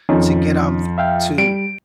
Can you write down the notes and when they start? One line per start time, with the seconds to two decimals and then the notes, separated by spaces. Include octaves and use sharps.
0.09 F2 D#3 C#4 D#4
0.98 E5 F5 G5
1.38 G3 D7